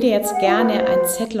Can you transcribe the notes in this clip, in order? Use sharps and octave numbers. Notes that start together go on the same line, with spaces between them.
G#4
F#5
F4
B4
C5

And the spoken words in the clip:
dir jetzt gerne einen Zettel